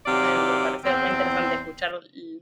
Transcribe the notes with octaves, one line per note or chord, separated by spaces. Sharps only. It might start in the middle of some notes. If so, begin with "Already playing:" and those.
C3 D#3 F#3 D5 F5
E2 C4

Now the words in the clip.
Eso me parece re interesante escuchar